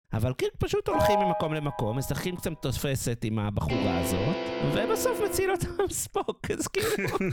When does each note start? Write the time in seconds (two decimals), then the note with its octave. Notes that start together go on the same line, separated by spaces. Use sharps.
0.91 B4 D#5 G5 G#5
3.70 C3 C4 E4 F4 A4 B4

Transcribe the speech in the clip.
אבל קירק פשוט הולכים ממקום למקום, משחקים קצת תופסת עם הבחורה הזאת, ובסוף מציל אותם ספוק, אז כאילו...